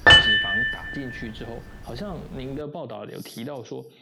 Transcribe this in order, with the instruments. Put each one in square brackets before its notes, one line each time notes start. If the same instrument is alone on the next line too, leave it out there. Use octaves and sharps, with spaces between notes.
[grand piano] A6 F#7